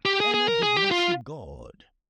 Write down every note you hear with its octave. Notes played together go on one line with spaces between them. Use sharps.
G4
G#4
G#4
A#4
G#4
G4
F4